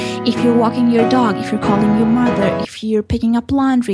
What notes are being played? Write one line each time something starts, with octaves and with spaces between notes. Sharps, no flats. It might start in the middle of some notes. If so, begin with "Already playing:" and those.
Already playing: A2 F#3 B3 D#5 F#5
A2 E3 B3
B2 F#3 C#4 D#5 F#5
D#2 C#3 E3 B3
F#2 C#3 E3 B3 B4 D#5
C#5 E5